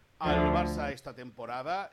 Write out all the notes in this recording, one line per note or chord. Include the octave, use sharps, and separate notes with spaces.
D2 D3 F3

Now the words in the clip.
al Barça esta temporada.